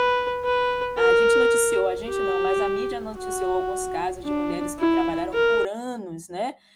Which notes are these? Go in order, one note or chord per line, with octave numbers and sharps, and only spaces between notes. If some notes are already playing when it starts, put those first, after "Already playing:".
Already playing: B4
B4
A#4
G4
F#4
D4
E4
A#4